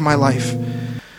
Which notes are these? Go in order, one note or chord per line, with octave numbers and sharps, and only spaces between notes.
D3
A#2
B3
E3
A#3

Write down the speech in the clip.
my life?